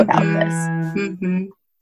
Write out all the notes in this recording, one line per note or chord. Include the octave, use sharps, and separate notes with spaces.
E3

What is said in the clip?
about this mm-hmm